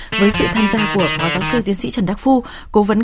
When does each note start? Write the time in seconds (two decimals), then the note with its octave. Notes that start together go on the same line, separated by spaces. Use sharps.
0.13 A3
0.34 F3
0.56 G3
0.78 D#3
1.00 D#3
1.20 D3
1.41 D#3